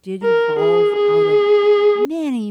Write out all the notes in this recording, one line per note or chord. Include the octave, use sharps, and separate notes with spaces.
A#4
G#4
G#4